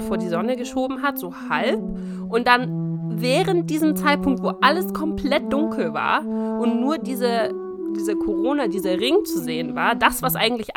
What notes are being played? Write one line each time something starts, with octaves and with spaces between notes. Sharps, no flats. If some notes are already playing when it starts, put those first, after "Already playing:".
Already playing: A3
C4
B3
B3
A3
F#3
E3
E3
F#3
G3
B3
A3
A3
G3
F#4
E4
E4
F#4
D#4
E4
F#4
E4
E4
B3
E3